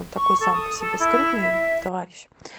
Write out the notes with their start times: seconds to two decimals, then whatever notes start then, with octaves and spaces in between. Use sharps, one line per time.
0.16 C#6
0.40 A4
0.52 D#6
0.81 A4
1.00 E4
1.40 E5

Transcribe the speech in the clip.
Он такой сам по себе скрытный товарищ.